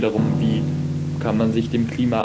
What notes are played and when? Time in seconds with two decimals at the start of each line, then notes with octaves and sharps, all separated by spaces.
0.17 F#2 D3 E3 F#3 B3